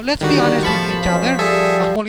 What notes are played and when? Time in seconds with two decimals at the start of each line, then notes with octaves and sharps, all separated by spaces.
0.21 D3 D#3 F#3 G3 F#4
0.63 A2 C3 F3 A#3 A5 B5 C#6
1.03 F2 B2 C#4 B6
1.39 G3 G#4 A4 E5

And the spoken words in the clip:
let's be honest with each other. Akmol